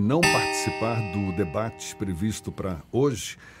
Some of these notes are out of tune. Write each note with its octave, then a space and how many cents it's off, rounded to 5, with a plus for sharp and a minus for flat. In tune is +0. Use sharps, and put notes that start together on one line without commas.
D#4 +0 G4 +0 A5 +20